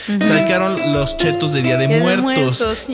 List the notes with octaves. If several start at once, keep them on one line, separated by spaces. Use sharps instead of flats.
D#4
E4
E4
F4
E4